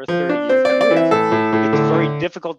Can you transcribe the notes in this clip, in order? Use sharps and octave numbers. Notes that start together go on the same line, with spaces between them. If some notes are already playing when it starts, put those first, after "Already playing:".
F3
D4
C4 C5
C4 D5
D5
E3
E5
A2 A4
A2
A2
D3
D3